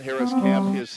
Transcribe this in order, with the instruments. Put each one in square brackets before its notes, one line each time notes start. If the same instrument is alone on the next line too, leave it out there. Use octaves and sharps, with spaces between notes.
[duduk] B3
C4
G3